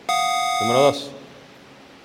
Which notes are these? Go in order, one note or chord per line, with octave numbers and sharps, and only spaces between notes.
F5 F#5 D#6